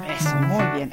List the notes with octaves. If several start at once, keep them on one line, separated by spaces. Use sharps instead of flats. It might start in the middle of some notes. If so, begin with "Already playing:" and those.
Already playing: F#3
E4
E2 D4
E4
A3 D4 F#4